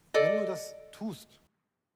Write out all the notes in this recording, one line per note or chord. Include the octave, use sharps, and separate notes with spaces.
A4 D5 D#5